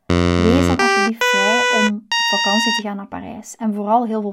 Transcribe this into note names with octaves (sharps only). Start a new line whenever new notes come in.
F2
G4
B4
A#5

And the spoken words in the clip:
wees dan alsjeblieft vrij om op vakantie te gaan naar Parijs en vooral heel veel